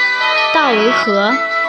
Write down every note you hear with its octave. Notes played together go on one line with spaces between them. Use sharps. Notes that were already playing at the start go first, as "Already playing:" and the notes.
A4 D#5
F#3 C#4 E4